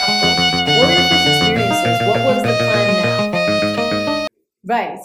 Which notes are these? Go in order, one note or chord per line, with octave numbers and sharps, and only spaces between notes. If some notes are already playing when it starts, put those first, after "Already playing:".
Already playing: F#5
G#3
F2
F2
F2
D3 F#5
F2
F2
F2
D3
F2
A#2 F5
D#4
A#2
A#2
A#2
G#3
A#2 D#5
A#2
A#2
G#3
A#2
G#3
F3 D#5
G#2
G#2
A#3 D#5
G#2
D4